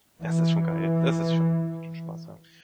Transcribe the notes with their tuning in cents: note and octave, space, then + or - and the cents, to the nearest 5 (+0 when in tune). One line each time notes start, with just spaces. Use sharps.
E3 +0